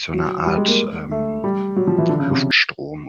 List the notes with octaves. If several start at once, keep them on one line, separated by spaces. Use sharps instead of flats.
F#3
G3
G#3
A#3
A3
G3
F#3
F3
E3
D3
C#3
C3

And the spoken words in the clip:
so eine Art ähm, Luftstrom